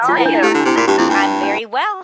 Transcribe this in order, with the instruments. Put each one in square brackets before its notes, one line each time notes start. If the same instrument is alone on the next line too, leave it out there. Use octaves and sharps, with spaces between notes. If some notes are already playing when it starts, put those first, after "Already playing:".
Already playing: [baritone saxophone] E3
[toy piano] F4
E4
D4
E4
[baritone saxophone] A3 [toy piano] G4
[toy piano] E4
[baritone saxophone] D3
[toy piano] D4
[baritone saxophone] C3 [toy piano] E4
[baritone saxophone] A#2 [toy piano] F4
[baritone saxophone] G2 [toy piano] G4
[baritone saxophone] F2 [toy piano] E4
[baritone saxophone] G2 [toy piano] D4
[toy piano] D4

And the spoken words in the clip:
How are you? I'm very well.